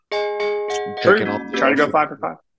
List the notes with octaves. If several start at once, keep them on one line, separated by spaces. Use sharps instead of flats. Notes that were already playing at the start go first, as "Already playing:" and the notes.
G#4 D#5 G#5
G#4 D#5 G#5
G#4 D#5 F#5
G#4 D#5 F#5
A#3 C#4 F#4
A#3 C#4 F#4